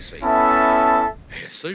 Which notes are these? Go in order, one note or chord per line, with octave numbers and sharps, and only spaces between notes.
B3 C#4 E4 A4 E5 A5